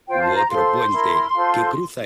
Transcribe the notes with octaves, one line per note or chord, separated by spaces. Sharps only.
F4 C5 G5
A5
A#5
F4 A4 C5 C6
E4 A#4
F4 A4 C5